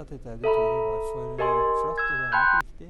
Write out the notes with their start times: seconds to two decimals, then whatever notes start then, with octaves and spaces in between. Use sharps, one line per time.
0.44 A4 E5 A#5 B5
1.38 G4 A#4 D#5 G#5 C6
1.98 E6 G#6
2.32 G5 A5 B5 C6 F#6 G6